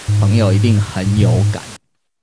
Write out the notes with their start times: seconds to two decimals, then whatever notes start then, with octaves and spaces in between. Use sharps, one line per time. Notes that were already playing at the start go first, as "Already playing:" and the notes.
0.08 G#2
1.06 G#2
1.17 G#2
1.21 A#2
1.36 G#2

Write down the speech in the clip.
朋友一定很有感。